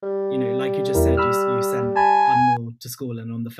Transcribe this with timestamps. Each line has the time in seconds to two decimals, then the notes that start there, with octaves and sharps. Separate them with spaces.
0.03 G3
0.95 E2 E4 A#4
1.17 B5 E6 F6
1.96 G#5 A5 B5